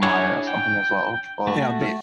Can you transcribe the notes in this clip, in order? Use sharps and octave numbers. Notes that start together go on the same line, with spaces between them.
D4 E4 F#4 G#4 C#5
G5
A3 F#4